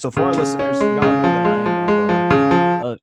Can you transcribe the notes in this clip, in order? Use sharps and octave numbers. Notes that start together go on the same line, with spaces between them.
C#3
C#3
C#4
G#3
C#3
F3
G#3
F3
G#3
F3
C#3
F3